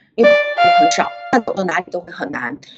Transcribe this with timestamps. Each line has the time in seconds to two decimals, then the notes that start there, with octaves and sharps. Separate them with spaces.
0.24 D5
0.58 F5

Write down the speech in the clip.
也会很少，那走到哪里都会很难。